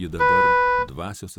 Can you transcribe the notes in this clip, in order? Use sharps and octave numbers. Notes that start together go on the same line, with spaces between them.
B4